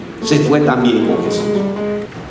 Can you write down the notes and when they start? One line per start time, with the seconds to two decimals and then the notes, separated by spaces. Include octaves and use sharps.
0.22 A3
0.45 B3
0.66 B3
0.81 A#3
0.96 A#3
1.04 G#3
1.11 A3
1.24 G#3
1.40 G#3
1.55 G3
1.76 G#3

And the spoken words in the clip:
se fue también con Jesús.